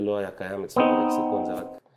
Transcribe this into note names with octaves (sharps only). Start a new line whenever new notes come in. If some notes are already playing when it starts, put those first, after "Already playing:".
B3 C4 D#4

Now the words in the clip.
לא היה קיים אצלו בלקסיקון, זה רק